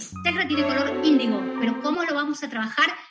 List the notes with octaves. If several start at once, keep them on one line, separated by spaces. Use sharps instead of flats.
F#2 D#6
D4 E4 C#5 C#6 E6
C4 F#4 A4
B3 A#5 D6